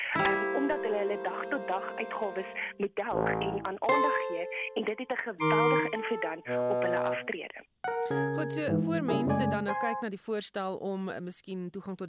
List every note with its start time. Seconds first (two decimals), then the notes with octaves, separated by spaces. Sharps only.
0.15 G3 A3 A#3 E4 C5
3.12 A1
3.89 A4 C5
5.40 D#3 A#4 C6 D6
5.95 A4
6.47 B2
7.84 A#4 F#5
8.10 C#3 G#4 A#4 G#6
8.68 G#2 E3
9.09 C#3 G3 E4 G#4
9.26 F#2 C#3 G#3 A3 D5 G#5
9.68 C5 G#5 C6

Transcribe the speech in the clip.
ehm um, omdat hulle hulle dag tot dag uitgawes moet delg en aan aandag gee en dit het 'n geweldige invloed dan op hulle aftrede. Goed, so voor mense dan nou kyk na die voorstel om uh, miskien toegang tot